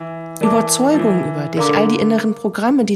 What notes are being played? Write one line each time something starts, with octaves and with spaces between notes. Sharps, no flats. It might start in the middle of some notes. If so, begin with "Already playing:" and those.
Already playing: E3
E3 A#4 D5 A5 D6
F3
E3
D3 A#4 D5 F5 A#5 D6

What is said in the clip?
Überzeugungen über dich, all die inneren Programme, die